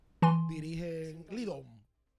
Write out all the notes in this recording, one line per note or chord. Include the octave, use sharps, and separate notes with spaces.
E3 G#5 C6